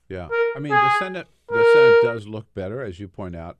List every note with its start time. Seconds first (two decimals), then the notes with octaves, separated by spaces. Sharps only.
0.31 A#4
0.71 G#4
1.51 A#4